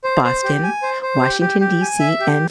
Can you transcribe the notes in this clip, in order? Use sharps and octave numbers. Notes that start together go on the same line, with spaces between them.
C5
C5
G4
G#5
C5
C5
G4
G4
G4
G#5
E5
G4